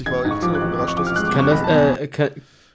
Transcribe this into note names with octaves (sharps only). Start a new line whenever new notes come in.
A1 G#6
G#2
C#6
F3 D6
F#6
A1
F2 D6
C#6
F3 D6
F6
G#3 F#6
D6
F2
C#6
B1 B5
A5
B2 G#5